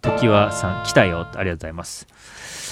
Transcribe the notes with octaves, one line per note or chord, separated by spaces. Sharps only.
G#1 A2 A3 F4 A4 D5 D#5 A5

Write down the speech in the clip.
時はさん来たよ。ありがとうございます。